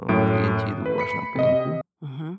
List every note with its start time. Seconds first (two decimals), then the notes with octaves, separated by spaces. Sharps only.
0.09 F#2 A2 D7
0.81 A3 B4
0.98 B5 B6 C#7
1.35 C3 D#5